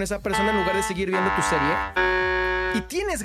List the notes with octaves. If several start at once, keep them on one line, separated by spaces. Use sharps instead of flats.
A3
G2
F#3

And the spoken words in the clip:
esa persona en lugar de seguir viendo tu serie y tienes